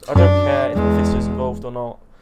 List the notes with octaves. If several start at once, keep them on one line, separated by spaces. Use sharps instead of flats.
F#2 D4
E2 G#3